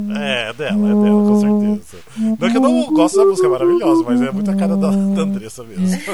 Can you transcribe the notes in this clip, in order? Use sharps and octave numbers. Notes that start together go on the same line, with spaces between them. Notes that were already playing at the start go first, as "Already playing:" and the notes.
Already playing: G#3
G3
G#3
A3
A#3
C4
B3
D#4
G4
F#4
F4
E4
B3
G3
G#3
G3
F#3